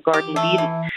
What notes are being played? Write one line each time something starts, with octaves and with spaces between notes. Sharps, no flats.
E3 G4
A3
E3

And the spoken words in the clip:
Garden of Eden.